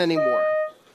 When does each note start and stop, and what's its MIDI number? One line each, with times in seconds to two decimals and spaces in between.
0.17 0.66 75